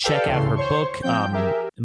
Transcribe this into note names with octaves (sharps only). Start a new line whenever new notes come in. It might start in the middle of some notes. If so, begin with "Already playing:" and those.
G4 A4 B4 D5 F5 G5
D2 C#3 E3 A4 C6
C5 C#5 C6 C#6
F3 C4 G5 G6
G4 G#4 A#4 E5